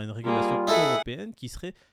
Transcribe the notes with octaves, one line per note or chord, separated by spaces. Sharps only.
G3 A#3 F4 G#4
D#4 E4 G#4 A4 E5 F#5